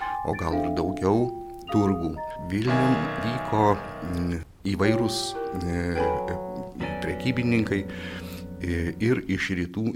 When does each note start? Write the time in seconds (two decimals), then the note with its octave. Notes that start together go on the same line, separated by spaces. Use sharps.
0.01 G5 G#5 C6 D6 A6
0.33 A6 D7
0.50 D4 A4 C5 E5 F5
1.12 F4 G5
1.67 F#4 G#4 F5 D#6 F7
2.16 D#5 A#5 A6
2.67 B1 D#3 E5 G#5
4.81 F4 G4 C#5 G5
5.34 E4 A#4
5.95 F#3 C#4 A4 B4 G5 G#5 B5
6.80 F2 F#3 B3 C#4 D5 G#5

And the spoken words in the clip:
o gal ir daugiau turgų. Vilniun vyko įvairūs prekybininkai ir iš rytų,